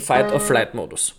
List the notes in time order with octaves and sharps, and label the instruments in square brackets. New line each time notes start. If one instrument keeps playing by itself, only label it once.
[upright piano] G#3 D#5